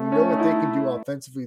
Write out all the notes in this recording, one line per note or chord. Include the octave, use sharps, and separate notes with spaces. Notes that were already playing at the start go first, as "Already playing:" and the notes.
Already playing: A3
C#4
D#4
E4